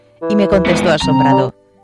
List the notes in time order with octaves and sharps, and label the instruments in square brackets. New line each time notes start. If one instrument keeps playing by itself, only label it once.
[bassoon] E3
[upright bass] D#2
[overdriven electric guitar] G#2 B3
[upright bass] C3 F#3 [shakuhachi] C4 [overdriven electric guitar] A#5
[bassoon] G3